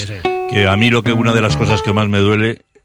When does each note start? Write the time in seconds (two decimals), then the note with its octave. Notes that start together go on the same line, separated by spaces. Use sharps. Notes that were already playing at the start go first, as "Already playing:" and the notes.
0.25 F#4
1.06 B2
1.50 D2
1.70 A4